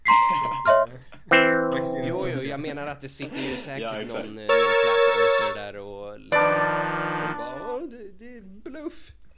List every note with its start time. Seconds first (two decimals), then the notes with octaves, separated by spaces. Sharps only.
0.05 A#5 C6 B6 C7
0.66 C#5 D#5 E5 C6 F6
1.31 E3 C4
4.49 A#4 C#5 C#6 E6 A6
6.32 D#3 F3 D4 B4 D5